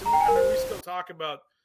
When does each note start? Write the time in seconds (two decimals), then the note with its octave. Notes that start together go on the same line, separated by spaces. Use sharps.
0.06 A#5
0.13 G5
0.21 G#5
0.28 A#4
0.36 C5